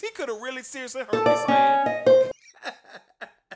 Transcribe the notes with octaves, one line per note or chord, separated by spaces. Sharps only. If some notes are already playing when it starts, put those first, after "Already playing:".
A4
D5
C#4
D#5
C5